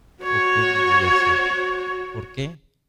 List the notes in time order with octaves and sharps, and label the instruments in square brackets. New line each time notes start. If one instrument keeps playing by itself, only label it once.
[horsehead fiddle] F#4 C#5